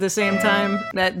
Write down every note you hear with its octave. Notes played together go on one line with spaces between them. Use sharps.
A2 F#3 A3 C#4 E5